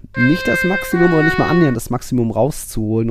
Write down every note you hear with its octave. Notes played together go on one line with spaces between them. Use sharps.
C5
F#4